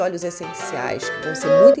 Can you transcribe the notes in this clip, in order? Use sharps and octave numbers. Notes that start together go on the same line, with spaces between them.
F3
G4 A4
G3 F#4 F5
E3 A3 E4 A4
C4
B3 C#4 C#5 D#5